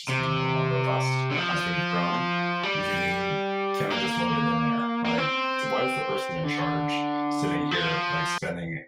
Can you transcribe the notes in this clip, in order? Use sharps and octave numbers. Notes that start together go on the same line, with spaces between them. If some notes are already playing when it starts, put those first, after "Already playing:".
C3
D3
F3
G3
A#3
A#3
C4
D3
F3